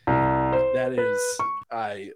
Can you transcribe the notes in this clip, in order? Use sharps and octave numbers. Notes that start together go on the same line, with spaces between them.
C2
C5
B4
C#6